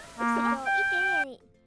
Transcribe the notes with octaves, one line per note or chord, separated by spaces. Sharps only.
A#3
G5